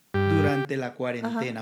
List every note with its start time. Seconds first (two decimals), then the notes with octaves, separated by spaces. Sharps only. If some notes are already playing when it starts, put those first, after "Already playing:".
0.14 G2 G4